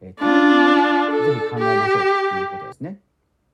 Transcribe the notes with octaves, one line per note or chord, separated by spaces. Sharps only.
D4 F4
A4
G4